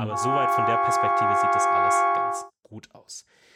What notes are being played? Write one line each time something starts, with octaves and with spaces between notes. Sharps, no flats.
F4 G4 F5 G#5 C#6